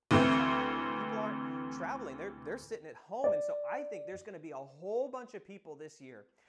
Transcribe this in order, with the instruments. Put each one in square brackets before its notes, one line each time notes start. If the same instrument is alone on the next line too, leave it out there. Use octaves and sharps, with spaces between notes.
[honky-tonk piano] D2 E3 A3 C4
[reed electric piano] D5